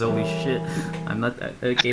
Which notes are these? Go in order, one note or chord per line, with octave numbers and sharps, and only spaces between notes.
E3 G3 A4 A#4 C#5